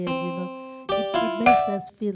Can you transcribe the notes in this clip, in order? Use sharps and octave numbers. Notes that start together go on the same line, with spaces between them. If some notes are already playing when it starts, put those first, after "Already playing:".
C4
G4 D5
E4 F4 F5
D5 E5 F#5